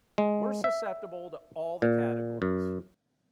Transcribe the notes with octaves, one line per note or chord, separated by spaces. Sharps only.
G#3
E5
A#2
F#2